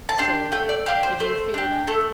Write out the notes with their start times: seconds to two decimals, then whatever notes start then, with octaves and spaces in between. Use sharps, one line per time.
0.09 A5
0.18 D4 G4 C6
0.52 A3 G5
0.69 D5
0.86 D4 G4 F5
1.03 C5
1.20 A3 C5
1.54 D4 G4
1.87 A3 A4